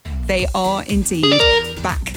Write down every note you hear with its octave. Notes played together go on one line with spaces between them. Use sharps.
G#4
D5
A#4